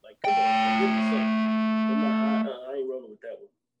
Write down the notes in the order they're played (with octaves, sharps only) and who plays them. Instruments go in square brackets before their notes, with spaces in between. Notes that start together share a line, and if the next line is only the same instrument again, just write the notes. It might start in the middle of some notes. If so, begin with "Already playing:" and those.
[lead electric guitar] A3 G5